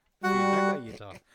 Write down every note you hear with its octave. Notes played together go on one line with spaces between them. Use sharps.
G3 F#4 F#5